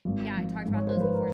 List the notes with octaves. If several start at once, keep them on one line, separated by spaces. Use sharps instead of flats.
G#1
F3
G#2
C#5
C5
F3
B4
A#4